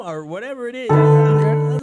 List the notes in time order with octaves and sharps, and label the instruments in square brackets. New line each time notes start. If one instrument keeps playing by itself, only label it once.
[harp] D3 D#4 A6 [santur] A4 B4